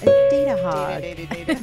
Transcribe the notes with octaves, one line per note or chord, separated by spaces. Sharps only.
C#5